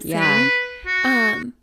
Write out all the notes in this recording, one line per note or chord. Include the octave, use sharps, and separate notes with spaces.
B4
F#4